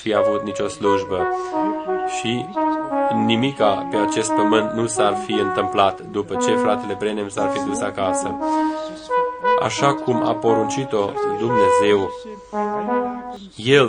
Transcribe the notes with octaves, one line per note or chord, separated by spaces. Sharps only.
C#5
B4
F#4
D#4
F#4
D#4
C#4
C#4
D#4
D#4
F#4
F#4
B3
C#4
C#4
D#4
B4
B4
D#4
D#4
C#4
G#4
B4
G#3
B3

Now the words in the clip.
fi avut nicio slujbă și nimica pe acest pământ nu s-ar fi întâmplat după ce fratele Brenem s-ar fi dus acasă. Așa cum a poruncit-o Dumnezeu el,